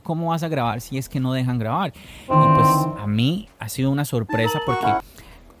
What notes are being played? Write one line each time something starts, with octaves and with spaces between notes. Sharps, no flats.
D2 D#3 E3 C4
D#4 A5
A#4 A#5 F#7
F#4 C#6
C#4 E4 F#5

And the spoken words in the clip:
¿cómo vas a grabar si es que no dejan grabar? Y pues a mí ha sido una sorpresa porque